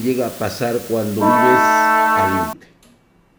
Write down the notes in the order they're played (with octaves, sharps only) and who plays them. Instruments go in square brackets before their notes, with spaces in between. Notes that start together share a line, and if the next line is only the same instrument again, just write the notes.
[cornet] A3 [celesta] D#4 D#5 B5